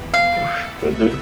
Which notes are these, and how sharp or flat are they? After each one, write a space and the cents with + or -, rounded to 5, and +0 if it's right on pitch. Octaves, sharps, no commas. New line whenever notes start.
F5 -15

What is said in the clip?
Puxa, tô doido.